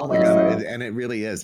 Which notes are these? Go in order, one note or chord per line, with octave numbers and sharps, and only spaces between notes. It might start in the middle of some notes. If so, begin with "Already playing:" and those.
A1 F#3 E4 D#5